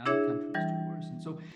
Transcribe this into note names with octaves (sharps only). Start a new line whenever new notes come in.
D4 E4 G#4 C#5 E5
E3 G3 A6